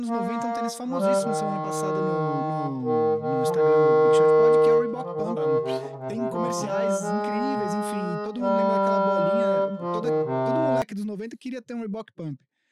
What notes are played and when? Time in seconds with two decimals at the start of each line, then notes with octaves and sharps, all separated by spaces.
0.06 A#3
0.88 F3
0.97 G3
1.21 D#3
2.82 D#3
3.18 D#3
3.45 F3
3.53 D#3
4.91 D#3
5.01 F3
5.12 D#3
5.21 F3
5.32 D#3
5.61 C3
5.78 C#3
5.89 C#3
5.96 C3
6.06 A#2
6.12 C3
6.30 F3
6.57 G#3
6.64 G3
7.00 G#3
8.39 G3
9.77 F3
10.00 D#3
10.23 C3